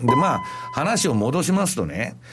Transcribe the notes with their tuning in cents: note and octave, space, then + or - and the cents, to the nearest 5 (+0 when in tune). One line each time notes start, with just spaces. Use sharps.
B5 +35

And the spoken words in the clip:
で、まあ、話を戻しますとね、